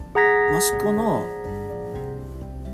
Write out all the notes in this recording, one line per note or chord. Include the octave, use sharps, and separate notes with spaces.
G#4 F#5 A#5 G#6 A#6 B6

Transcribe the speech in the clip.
益子の